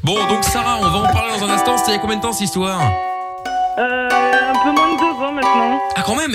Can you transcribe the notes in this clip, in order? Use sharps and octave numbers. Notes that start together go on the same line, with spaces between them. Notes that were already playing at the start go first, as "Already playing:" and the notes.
G4 C#5 C#6
D6
F#5
E4 G4 B4 D5 F#5
F#4 C#5
F#5
G4 C#5 F#5
G5
B5
C#6
B5
G4 C#5 B5